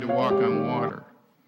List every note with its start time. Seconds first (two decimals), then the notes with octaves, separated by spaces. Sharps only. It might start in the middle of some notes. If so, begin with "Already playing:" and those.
Already playing: C3
0.09 C#5 F5
0.20 G#3
0.30 G4
0.51 D#3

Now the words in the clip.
to walk on water.